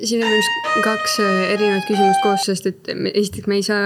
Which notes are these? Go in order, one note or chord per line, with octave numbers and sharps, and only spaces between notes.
A#5
D#5
D#5
G#5
G5